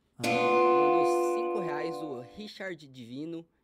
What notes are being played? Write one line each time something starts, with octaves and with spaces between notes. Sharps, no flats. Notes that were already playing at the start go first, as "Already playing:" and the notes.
B3 D4 F4